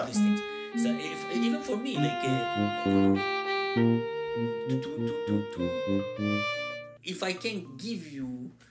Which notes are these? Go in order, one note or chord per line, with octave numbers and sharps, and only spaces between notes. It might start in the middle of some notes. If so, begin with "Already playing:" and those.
G#3 G#4
A#3 G4
A#3
D3 F4
C3
G#2
G2
G4
G4
A#2 A#4
A#2
C3
A#2 A#4
G#2
F2 C5
G2
G#2 D5